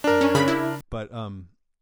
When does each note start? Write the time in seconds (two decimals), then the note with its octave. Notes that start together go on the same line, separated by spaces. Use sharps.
0.04 D4 A#4
0.21 C#4
0.35 C#3 B5
0.48 E4